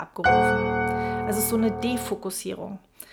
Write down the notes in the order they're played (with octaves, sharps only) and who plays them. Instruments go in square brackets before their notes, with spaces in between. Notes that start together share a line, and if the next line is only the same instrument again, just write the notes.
[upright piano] D#1 C5 F#5 F#6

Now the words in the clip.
abgerufen. Also es ist so eine Defokussierung.